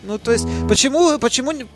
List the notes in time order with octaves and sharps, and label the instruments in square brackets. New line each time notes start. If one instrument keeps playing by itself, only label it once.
[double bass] E2